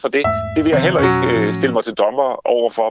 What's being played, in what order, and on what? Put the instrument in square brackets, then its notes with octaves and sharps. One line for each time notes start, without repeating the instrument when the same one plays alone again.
[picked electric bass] E2 G#2 A3 [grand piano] E5
[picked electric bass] C#2 D#3 F3 [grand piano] C3
[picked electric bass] F2 B2 [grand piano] F#3 C#4
[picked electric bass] A2 F3 A3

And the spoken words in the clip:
for det, det vil jeg heller ikke øh, stille mig til dommer overfor.